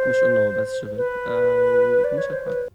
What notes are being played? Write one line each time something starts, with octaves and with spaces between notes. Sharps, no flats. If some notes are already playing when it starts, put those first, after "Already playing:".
Already playing: C5
B4
D5
C#5
C5
B4